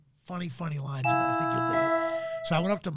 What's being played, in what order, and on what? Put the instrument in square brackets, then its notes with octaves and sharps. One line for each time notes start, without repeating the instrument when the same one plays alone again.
[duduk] E4 [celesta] F5 G#5 E7
[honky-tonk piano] E5